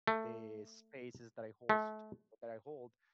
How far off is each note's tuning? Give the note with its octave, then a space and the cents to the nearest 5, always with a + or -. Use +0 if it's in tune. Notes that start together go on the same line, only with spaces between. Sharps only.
A3 +15
A3 -35